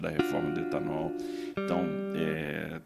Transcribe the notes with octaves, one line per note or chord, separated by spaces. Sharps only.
D4 F4 F#4
G3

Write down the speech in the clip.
da reforma do etanol. Então, é,